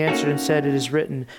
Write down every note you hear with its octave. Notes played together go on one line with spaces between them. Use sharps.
A#3 C#4 D#4 F#4 A4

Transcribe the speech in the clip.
answered and said, It is written,